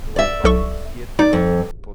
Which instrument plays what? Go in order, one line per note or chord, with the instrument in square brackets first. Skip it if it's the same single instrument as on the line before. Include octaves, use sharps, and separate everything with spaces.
[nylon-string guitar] D5 E5
[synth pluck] B1 A4 C#6
[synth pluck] D#4 [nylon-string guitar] D5
[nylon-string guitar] F2